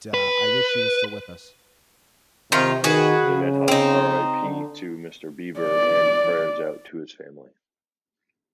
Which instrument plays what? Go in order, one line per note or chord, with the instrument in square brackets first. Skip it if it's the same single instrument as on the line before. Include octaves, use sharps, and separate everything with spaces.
[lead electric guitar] B4
[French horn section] C3 [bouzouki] D#3 F4
[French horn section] D#3 [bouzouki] F#4 G#4 B4
[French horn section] C#3
[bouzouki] C4 D#4
[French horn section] D3
[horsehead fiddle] D5